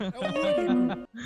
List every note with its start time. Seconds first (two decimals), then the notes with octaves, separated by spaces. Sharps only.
0.25 D#5
0.36 C#5
0.47 D5
0.58 F4
0.69 B3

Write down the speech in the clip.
É o único.